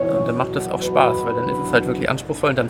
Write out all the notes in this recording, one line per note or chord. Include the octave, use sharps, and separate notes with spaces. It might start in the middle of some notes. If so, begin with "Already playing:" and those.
Already playing: F#2 E3 B3 C#5
E2 B2 F#3
B4
E2 D3 F#3 B3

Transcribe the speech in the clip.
Und dann macht es auch Spaß, weil dann ist es halt wirklich anspruchsvoll und dann